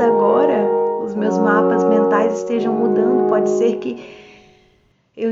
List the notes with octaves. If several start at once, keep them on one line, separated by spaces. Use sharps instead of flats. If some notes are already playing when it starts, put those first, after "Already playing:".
Already playing: D#3 G#3 F#4 A#4
F#3 C#4 A#4
D#3 G#3 F#4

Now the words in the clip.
agora os meus mapas mentais estejam mudando. Pode ser que eu